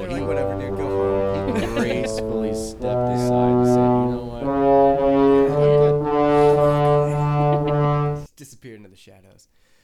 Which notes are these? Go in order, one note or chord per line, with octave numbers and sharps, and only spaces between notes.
G2
G2
A2
B2
C#3
C#3
D3
D3
D3
D3
D3